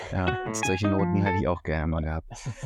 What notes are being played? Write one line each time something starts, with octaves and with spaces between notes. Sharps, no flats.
F#4
A2
G#5
D#4
F3
A4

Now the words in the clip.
Ja, solche Noten hätte ich auch gerne mal gehabt.